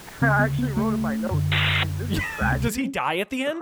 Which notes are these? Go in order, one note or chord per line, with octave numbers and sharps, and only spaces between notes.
D2 C#3 C4
B3
B3
A3
F#2 D3
C#2 C3 G#3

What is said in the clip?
I actually wrote in my notes. Is this? Does he die at the end?